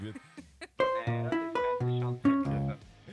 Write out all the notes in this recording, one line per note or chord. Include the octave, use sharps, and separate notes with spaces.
C5
A#2
E4
B4
B2
C#4
C#2